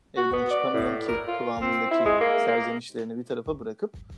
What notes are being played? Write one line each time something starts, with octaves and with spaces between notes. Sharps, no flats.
F#4
B3
D5
A2
A#4
F4
C4
E4
G#3
A#3
A#3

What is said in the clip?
Evden çıkamıyorum ki kıvamındaki serzenişlerini bir tarafa bırakıp